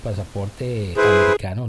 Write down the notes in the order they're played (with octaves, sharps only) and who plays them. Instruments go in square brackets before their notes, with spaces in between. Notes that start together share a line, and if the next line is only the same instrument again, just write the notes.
[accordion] E4 B4 C5 [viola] G#4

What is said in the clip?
pasaporte americano,